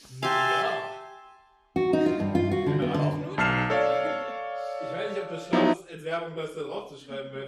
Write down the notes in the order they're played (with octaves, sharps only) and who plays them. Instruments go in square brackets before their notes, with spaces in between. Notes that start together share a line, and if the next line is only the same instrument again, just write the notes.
[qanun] G4 F5 [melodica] E5 G#5 [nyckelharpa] A5 C6
[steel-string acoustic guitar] F#4
D#4
F4
G2
F4
F#4
D3
B3
D3
[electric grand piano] B1 A5 F6 C7 E7
A4 C#5 D5 F5
F3 F#3 B3 D#4 E4